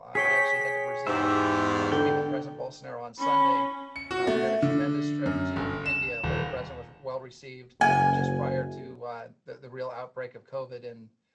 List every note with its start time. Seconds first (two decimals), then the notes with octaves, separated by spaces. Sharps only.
0.15 G#4 C#5 G5 B6
1.07 E2 G#2 G4 E5
1.92 D3 G5
3.18 C#4 B5
3.96 C#7
4.11 F#4
4.27 A3
4.62 D3
5.26 F#2
5.56 G1
5.86 E7
6.23 D#1
7.81 F#1 G#5